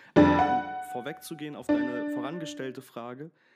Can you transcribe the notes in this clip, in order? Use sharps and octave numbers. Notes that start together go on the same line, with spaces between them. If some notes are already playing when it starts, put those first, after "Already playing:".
F2 G3 D4
F#5
D4